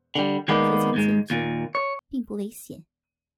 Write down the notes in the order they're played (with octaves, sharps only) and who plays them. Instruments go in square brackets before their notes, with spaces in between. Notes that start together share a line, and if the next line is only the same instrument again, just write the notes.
[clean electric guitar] D3 G3
D#3 G#3 A#3 B3 D#4 D5
D#2 G#2 G#3
D#2 A#2
C#5